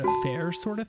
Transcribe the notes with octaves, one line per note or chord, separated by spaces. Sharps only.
F#4 A5